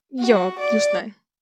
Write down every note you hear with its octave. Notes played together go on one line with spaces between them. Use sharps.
F#4
D5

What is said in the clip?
Joo, just näin.